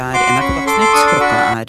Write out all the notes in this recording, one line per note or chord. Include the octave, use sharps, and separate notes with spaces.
F#4 C6 D6
C#4 B5 C#6
A4 C6 D6
C6 D6
D4 C#6 D#6
C6 D6
F#4 B5 C#6